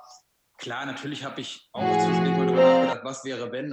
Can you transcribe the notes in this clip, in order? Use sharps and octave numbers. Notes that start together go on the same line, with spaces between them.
A2 F3 F#4 G#4
C4 C5 D5 F5 A#5